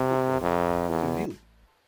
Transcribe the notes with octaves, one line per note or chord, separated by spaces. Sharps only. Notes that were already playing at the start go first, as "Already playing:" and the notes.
Already playing: C3
F2
E2